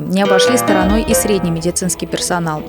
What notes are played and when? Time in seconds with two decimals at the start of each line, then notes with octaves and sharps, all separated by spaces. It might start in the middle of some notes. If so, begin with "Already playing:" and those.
0.25 G3 B4
0.47 A#2
0.68 D#4
0.89 D#4
1.10 A#2 C5